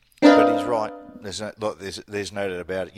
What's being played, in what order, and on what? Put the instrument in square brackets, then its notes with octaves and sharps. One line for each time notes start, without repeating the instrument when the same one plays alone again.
[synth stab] C4 D4 A#4 B4 D#5 F5